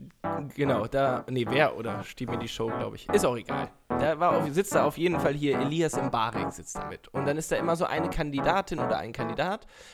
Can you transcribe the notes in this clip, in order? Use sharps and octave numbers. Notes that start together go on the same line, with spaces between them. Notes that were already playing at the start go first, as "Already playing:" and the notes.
G2 E3 G3
F#2 D3 G3 B3 D4
B2 A3 D4
A2 E3 G3
G2 D3 G3
F#2 E3 A3
B2 A3 C#4
F#2 E3 B3 D4
C#3 G3 B3
E2 B2 A3
A2 F#3 C#4 E4
A2 F#3 A3 D4
E2 C#3 G3
B2 G3 B3 E4
B2 F#3 C#4
F#2 C#3 E3 G3 C#4
D3 G3 D4
G2 F#3 C#4 E4
A2 G3 C#4 E4
F#2 D3 F#3 C#4 E4
C#3 E3 G3
B2 F#3 A3
E3 A3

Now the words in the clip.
Genau, da, nee, wer oder steht mir die Show, glaube ich. Ist auch egal. Da war auf, sitzt da auf jeden Fall hier Elias Mbarek sitzt da mit. Und dann ist da immer so eine Kandidatin oder ein Kandidat